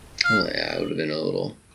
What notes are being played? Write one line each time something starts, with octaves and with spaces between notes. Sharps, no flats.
F5